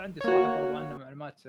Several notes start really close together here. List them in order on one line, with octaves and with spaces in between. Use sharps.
C#5 A#3 F#4